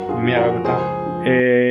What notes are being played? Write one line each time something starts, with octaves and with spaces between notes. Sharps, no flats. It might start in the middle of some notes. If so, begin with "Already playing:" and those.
Already playing: F#2 F#3 F#4 A#4
F4 G#4
F3
F#4 A#4
C#2 G#4 C5
F3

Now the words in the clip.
ומי הרג אותה? אה,